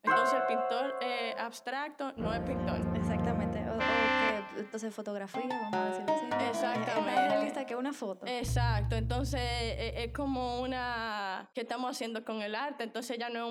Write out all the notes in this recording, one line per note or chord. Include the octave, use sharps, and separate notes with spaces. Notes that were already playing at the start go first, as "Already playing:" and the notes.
C5 C#5 E5 F#5
G1 D#2 F3
C4 D4
C4
A5
F#3
D#4
G#2
E4
B2
D#4
F#5
G#3
C2 A#2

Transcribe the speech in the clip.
Entonces, el pintor eh, abstracto no es pintor. Exactamente. O, que, entonces, fotografía, vamos a decirlo así. Exactamente. Es más realista que una foto. Exacto. Entonces, e, es como una que estamos haciendo con el arte, entonces ya no es